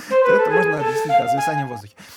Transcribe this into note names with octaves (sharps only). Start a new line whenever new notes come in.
C5
B4
A4
G#4
A4
F5
G#5